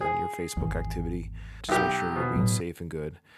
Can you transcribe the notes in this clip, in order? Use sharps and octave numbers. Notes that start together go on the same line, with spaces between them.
G#4
G#1 E2
B1 G4
B2
A2 F#3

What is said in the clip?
and your Facebook activity. Just make sure you're being safe and good.